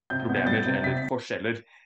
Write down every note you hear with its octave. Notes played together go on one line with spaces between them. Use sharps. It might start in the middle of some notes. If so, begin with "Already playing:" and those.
C3 G6
B3
G6
G3 A6
C3
C3 B6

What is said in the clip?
problemer eller forskjeller.